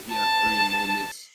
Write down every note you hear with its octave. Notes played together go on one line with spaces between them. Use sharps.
A5